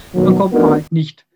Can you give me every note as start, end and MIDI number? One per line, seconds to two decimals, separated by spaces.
0.15 0.38 39
0.15 0.38 47
0.15 0.38 51
0.15 0.38 54
0.53 0.74 57
0.53 0.74 59
0.53 0.74 62
0.53 0.74 63
0.53 0.74 66
0.53 0.74 70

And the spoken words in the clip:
dann kommt man halt nicht.